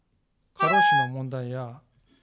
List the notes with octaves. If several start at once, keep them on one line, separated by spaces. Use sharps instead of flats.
G4
E5
G#5